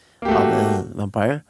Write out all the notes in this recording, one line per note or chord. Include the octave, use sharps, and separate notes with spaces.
A3 A#3 F#4 G4